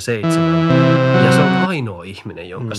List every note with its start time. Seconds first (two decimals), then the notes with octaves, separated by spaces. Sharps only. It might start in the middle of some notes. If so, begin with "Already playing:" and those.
0.23 E3
0.69 C3
1.14 F#3